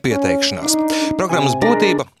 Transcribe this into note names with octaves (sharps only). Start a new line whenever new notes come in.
C#4
D4 D#4
C3 G#5
G#3 D4 A#4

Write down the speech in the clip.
pieteikšanās. Programmas būtība-